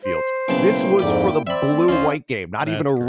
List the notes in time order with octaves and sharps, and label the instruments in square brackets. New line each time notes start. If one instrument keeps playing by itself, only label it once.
[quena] C5
[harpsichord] B1 C#3 A5 [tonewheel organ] A#3 E4 G5
[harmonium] F2 G#2 [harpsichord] G4 D5
[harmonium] C4 [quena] D5 [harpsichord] E5 B5
[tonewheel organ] A3
[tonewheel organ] D2 D#5 F5 [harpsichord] C#4 C5 [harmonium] F4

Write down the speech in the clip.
fields. This was for the blue white game, not that's even a great.